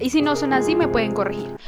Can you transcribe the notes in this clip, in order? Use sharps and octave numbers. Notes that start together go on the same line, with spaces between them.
C3 G#4
A#4
F3 G#3 G#4
F4
C3 C4